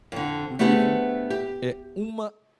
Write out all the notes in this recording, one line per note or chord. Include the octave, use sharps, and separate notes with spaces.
F2 D3
A3 B3 D4 G4 G#4 C5
G4